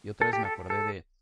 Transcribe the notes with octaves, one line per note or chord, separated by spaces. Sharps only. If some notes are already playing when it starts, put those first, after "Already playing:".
A4
G4
A4
A4